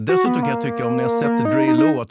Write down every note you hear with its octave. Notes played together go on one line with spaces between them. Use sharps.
F#4
B3
A#3
A#3
D#4
D#4
D#4